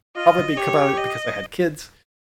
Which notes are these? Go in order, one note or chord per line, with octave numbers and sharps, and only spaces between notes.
F4 D#5
G4 C#5
D#5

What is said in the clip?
probably because because I had kids.